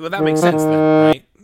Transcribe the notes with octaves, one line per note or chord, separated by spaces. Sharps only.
D#3
F3
D#3